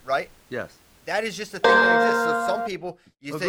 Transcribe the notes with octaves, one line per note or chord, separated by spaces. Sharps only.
A#3 A#4 C5 F5